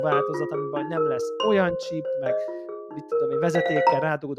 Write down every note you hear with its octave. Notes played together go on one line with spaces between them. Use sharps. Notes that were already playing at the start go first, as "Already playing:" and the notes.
Already playing: C5
G#4 D#6
F4
G#4
D#4
A#4
A#4
C5 C6
C5
C5
C5
G#4 D#5
F4
G#4
D#4
A#4
A#4
C5 F5
F5
C5 F5
A#5